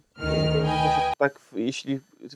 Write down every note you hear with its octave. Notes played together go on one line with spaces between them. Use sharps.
D2 D#3 F6
B4 D#5 G5 G#5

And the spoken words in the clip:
e, Mówmy się, tak, jeśli